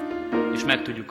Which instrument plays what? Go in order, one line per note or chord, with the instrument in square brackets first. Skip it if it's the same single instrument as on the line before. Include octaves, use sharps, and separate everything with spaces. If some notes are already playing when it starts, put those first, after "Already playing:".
Already playing: [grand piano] D4 D#4 F4
F4
[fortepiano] A#3 F4 A#4 [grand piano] D#4
[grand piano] D#4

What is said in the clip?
és meg tudjuk